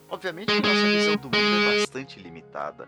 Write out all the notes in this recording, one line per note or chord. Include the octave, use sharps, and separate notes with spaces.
G#3
G#3
G#3